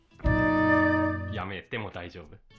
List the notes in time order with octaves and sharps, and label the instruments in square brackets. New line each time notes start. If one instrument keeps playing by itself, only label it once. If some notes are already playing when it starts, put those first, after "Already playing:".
[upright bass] F#2 A#2 [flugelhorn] D#4 [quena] D5